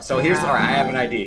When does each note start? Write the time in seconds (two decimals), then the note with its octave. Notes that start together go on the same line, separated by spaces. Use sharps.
0.10 G#2 E3 G#3 C#4 G#5
0.56 A2 E3 G3 A#3 D4 G5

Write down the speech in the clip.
So here's Wow. all right. I have an idea.